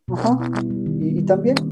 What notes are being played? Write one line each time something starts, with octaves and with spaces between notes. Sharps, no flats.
B2
B3
E4
G3
G3
D#3
G3
G3
A#3
D#3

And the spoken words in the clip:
Ajá. Y, y también,